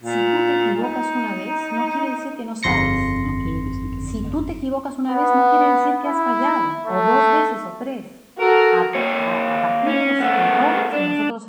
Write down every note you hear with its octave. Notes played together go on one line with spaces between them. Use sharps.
A#2
D#4
G1 F2 C6 A#6 C#7
B3
E4
A3
F#4 A4 A#4
A#3 C#5
C#4
A3 B3
D4